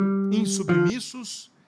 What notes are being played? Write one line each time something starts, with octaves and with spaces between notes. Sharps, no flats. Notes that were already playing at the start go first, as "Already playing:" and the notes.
Already playing: G3
F3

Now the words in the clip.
insubmissos,